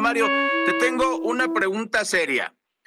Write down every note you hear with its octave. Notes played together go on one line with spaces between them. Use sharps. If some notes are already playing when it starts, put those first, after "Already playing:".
Already playing: C#4
C#5
E4
E4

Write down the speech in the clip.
Mario, te tengo una pregunta seria.